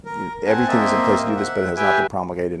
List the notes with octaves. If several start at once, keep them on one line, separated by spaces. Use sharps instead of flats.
A#4
C4 F#5 G#5 A5
A#3 C4 D#5 E5
E5 F#5
G4 B4 E5 G5 G#5